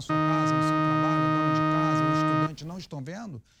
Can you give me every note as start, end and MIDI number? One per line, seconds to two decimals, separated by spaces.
0.09 2.46 51
0.09 2.46 63